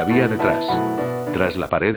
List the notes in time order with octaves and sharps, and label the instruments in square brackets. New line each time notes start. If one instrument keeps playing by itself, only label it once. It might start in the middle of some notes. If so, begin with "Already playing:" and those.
Already playing: [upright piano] D5 F#5
[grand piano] B2 A3 E4
[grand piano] D3 B3 E4 [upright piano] E5 A5
[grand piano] B2 F#3 A3 E4 [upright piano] F#5 B5
[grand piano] B2 B3 D4
D3 B3 D4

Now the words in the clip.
había detrás. Tras la pared